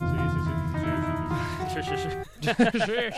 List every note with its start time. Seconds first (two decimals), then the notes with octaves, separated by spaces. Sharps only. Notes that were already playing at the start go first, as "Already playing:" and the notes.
Already playing: F#1 E2 C3 D#3 F4
0.18 F4
0.46 E4
0.74 D#4
0.83 E4
0.92 D#4
1.02 E4
1.30 F4
1.60 F#4
1.87 G4